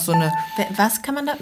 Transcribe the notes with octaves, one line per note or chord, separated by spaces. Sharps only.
A5